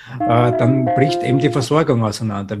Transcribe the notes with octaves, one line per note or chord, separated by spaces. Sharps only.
D#4 F5
F#4
E5
D#4
C5 F5
F4
F4